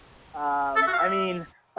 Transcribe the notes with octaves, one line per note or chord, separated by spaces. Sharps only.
A4
E5
F#4
F5
E5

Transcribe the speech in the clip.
Um, I mean,